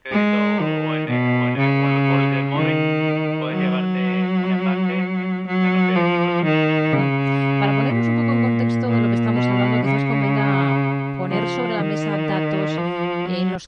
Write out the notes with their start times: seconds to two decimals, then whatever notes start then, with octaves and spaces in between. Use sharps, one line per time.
0.12 G#3
0.61 D#3
1.08 B2
1.58 C#3
2.55 D#3
3.51 F#3
5.47 F#3
5.95 F3
6.44 D#3
6.93 C#3
7.91 A#2
8.87 A#2
9.36 B2
9.85 C#3
11.30 F3
11.79 D#3
12.77 F3
13.25 F#3